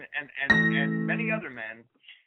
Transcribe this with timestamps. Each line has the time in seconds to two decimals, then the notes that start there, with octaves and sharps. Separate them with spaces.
0.50 E3 A3 A#6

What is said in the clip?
and, and, and many other men,